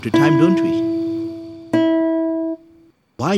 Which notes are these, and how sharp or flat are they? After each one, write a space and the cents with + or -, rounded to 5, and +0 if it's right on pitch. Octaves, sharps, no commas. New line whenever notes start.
E4 +5
E4 -20